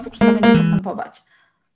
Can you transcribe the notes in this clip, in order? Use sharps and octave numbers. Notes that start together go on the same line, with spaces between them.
G#3 A#3
A#3
E3